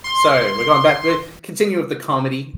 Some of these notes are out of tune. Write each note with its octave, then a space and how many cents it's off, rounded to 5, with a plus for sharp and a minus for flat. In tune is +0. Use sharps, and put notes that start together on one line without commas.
C6 +15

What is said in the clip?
So we're going back. We continue with the comedy.